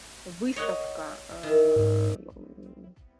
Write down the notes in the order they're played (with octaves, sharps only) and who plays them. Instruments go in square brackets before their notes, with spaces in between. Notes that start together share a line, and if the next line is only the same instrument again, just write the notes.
[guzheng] C#5 D#5 F#5
D#3
[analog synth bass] G#2